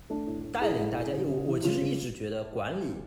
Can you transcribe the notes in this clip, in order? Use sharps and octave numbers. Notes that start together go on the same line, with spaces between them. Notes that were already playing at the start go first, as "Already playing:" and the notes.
A3 D4
A2
A2
A2 G#4
A2
A2
C#3
C#3
E3
C#3 F4
C#3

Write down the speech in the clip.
带领大家，我我其实一直觉得管理